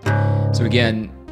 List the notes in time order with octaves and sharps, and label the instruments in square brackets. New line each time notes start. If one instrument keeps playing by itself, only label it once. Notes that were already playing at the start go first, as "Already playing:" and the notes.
[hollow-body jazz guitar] C#2 G#2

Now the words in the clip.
So again,